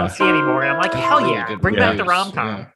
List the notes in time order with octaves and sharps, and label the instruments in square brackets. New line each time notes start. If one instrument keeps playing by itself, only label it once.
[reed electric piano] D#4 F#4 D6 [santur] A#4 C5
[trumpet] E4 [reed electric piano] G#6
[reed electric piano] C6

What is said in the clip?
don't see anymore. And I'm like, That's hell really yeah, good bring back the rom com.